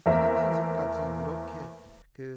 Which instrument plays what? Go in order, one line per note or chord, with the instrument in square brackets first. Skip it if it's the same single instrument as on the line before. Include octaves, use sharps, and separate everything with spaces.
[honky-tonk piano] E2 A3 A#3 A#4 C5 E5